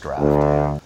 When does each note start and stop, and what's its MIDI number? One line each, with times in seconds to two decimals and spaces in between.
0.19 0.75 38